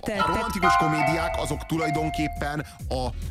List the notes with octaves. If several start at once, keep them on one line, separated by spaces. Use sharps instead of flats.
A5 B5 E6 F6
F5 G5 C6 D#6 F6 F#6
E5 F#5 A5
F5